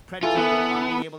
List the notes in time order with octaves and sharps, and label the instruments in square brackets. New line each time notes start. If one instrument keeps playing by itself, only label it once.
[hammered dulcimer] E3 A4 [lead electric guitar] F4
[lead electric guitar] B3 [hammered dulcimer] E4